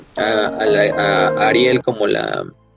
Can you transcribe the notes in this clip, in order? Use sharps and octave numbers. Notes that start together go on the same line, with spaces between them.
A#3 D#5
C#4
D#3 D#5
D#3 C5
A#4
A#3 C5
C#4 A#4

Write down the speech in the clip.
a, Ariel como la